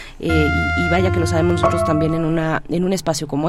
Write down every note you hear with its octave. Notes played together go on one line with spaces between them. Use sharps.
E2 F5
G2 F4
E5 C#6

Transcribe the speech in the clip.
eh, y, y, vaya que lo sabemos nosotros también en, una, en un espacio como